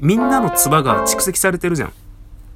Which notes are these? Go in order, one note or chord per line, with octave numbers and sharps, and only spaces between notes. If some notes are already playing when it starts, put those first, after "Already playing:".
A3 C#4 F4
C5
G3 A3 C#4 C5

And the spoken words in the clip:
みんなの唾が蓄積されてるじゃん。